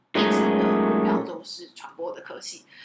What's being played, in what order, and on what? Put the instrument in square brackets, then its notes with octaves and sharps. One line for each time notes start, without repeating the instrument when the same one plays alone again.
[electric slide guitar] A#2 F#3 G#3 A3 C#4 D#4